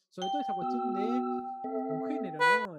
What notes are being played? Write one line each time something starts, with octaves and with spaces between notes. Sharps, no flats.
G5
B3 F#4 E6
C4 A4 E5
B4 F#5